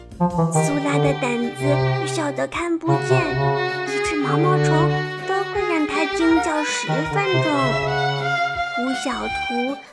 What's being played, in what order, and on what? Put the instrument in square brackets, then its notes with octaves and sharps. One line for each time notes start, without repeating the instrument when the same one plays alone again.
[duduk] F3
E3
[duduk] D#3 [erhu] G4
[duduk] D3 [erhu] G4
[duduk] C3 [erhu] G4
[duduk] C#3 [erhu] F#4
[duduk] C3
C#3
[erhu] F#4
G#4
[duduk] D3 [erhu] G4
[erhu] F#4
F#4
F#4
G#4
G4
A#4
B4
[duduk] D#3 [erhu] A#4
[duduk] D3
[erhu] C5
[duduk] C3
[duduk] C#3 [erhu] E5
[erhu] F#5
F5
F5
F#5
G5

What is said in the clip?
苏拉的胆子小得看不见，一只毛毛虫都会让它惊叫十分钟。胡小图